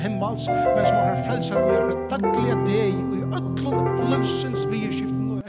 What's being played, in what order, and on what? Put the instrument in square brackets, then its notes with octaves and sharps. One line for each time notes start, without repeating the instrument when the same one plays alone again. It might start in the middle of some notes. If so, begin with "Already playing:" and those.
Already playing: [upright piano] E1 E5 G5
D3
D2 D5 F5
C5 E5
E1
D5 F5
F1 E5 G5
E3
E2 C5 E5
G4 A#4
E2 G4
G4
G3
F4 A4
F1 G4
G4
F2
F2
F1
F2
F1 F4 A4
G4
F1 F4
G4
F1 G4
D3 G4
F2
F1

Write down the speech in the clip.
himmels, men som akkurat frelsere og akkurat daglige deg, og i øtlån livsens videskiften og